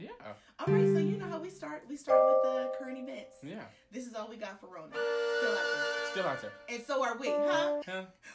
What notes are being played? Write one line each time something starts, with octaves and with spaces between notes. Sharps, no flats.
D3 G3 F4 G4 A4
C5 D5 D#5 G5 D6
A#3 D4 A#4 D5 F#6
D4